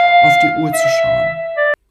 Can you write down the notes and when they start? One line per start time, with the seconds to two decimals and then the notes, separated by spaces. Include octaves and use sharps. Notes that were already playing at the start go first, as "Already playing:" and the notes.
Already playing: F5
0.73 E5
1.57 D5